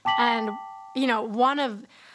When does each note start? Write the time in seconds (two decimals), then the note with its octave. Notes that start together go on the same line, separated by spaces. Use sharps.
0.05 G5 A5 D6 B6 F#7